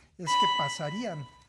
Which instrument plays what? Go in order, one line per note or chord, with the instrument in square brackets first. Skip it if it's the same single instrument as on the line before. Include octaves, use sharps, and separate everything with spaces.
[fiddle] B5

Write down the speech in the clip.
es que pasarían